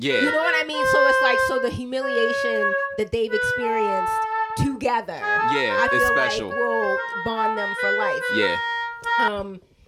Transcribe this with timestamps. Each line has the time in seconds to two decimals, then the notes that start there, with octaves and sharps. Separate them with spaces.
0.10 B4
0.26 A#4
0.42 B4
0.74 C5
2.02 C#5
3.30 B4
3.62 A4
5.22 G#4
5.38 A4
5.54 A#4
5.70 C5
5.86 C#5
6.50 C#5
6.66 C#5
6.82 C5
6.98 A#4
7.14 A#4
7.35 A4
7.56 A#4
7.78 B4
7.99 C5
8.21 B4
8.42 A#4
9.05 A#4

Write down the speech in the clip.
Yeah. you know what I mean. So it's like so the humiliation that they've experienced together. Yeah, I it's feel special. like will bond them for life. yeah. Um,